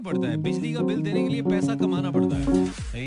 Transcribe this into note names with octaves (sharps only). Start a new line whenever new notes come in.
F#3 C4
D#3
F#3 C4
D#3
F#3 C4
D#3
F#3 C4
C#3
F#3 C#4
C#3
F#3 C#4
C#3
F#3 C#4
C#3
F#3 C#4